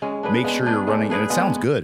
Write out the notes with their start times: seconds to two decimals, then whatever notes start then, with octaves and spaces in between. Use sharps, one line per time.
0.02 G#3 C#4
0.23 D4 G#4 B4
0.44 G#3 B3
0.66 D4 G#4 B4
0.87 G#3 A3
1.10 D4 G#4 B4
1.30 G#3 B3